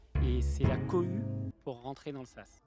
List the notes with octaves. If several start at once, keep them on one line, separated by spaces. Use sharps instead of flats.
C#2
G#2 C3 G#3 A#3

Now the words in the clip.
Et c'est la cohue pour rentrer dans le sas.